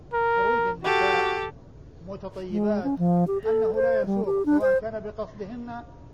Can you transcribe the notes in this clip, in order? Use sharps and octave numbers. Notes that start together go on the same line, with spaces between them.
A#4
F#4 G4 A4
G#3
C#4
F3
G4
A4
C5
G3
G4
D4
C5